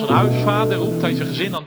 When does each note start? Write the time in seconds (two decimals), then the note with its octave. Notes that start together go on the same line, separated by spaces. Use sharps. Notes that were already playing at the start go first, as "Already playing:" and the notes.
Already playing: A3
0.09 B2
0.32 D4
0.56 A4
0.79 E3
1.02 C3
1.24 A3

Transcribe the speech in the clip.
een huisvader roept hij zijn gezin aan